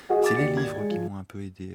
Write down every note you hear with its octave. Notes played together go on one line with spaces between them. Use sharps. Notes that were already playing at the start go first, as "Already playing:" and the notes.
F#4 G#4 D#5 F#5
D6 A6
D#2 G4 D5 C#7
G#6
G#3
F3